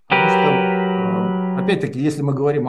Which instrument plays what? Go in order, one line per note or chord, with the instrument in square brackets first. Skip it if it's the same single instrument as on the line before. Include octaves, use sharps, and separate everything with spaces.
[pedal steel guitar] F#3 G4 A#4 B4